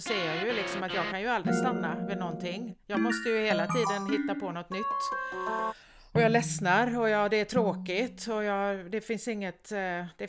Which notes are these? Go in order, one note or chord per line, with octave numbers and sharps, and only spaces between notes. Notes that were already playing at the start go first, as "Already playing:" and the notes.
F4 F#4
F3 C#4
F3 G#3
F3 F#3 G#3 A#3 F5 F#5
A3 E4
F6 F#6 A6 A#6 F7
G3 D#5
E3 D#6 D7
G5 B5 D6
C#4 D4
C#5
C6
C5
F#3
A3
C5
D#3 F3
F#3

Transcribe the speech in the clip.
ser jag ju liksom att jag kan ju aldrig stanna vid någonting. Jag måste ju hela tiden hitta på något nytt. Och jag ledsnar och jag, det är tråkigt och jag, det, finns inget, eh, det,